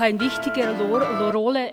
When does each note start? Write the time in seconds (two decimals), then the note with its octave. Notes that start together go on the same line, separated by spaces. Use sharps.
0.20 A#2 A3 E4 F6
0.61 F2 C3 G3 D4 F4
0.94 D6
1.01 A2 E3 A3 E4 E6